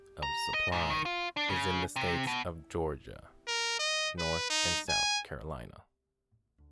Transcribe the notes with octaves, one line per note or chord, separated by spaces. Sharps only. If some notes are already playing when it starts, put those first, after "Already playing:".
A#5
D#5
G#2
D#3
F4
D4
C#3
C3
B2
A#4
D#5
B4
D#4
G#5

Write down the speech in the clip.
of supply is in the states of Georgia, North and South Carolina.